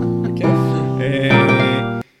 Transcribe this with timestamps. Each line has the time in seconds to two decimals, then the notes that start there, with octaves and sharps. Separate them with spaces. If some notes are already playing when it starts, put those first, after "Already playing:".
Already playing: A#2 F3 C4
0.43 C3 E3 G3
1.30 A#2 G3 A#3 G5
1.49 G5
1.59 F5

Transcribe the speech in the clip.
בכיף? אה,